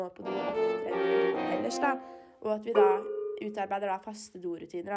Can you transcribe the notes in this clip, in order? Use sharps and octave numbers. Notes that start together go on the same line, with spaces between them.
E2 B2 F3 A#3 D4
F#2 A#2 A4
F3 C#4 G4 A#4
G2 B2 F3 F#3 C4 D#4
C4 F4
F#4 G#4 A4 C5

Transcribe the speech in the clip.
må på do oftere enn vi ville gjort ellers, da, og at vi da utarbeider da faste dorutiner